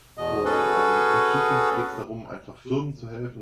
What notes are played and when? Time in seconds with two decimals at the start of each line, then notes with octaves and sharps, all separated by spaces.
0.18 E2 B2 D#5
0.45 C#4 F#4 G#4 A4 B4